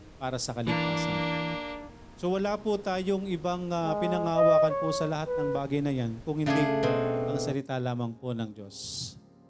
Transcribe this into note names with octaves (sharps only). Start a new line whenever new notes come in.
E3 A#3 D4
G#3
D#5
C#5
B4
C#3 A3 D4 G#4
B2 C4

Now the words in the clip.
para sa kaligtasan. So wala po tayong ibang ah, pinangahawakan po sa lahat ng bagay na yan kung hindi ang salita lamang po ng Diyos.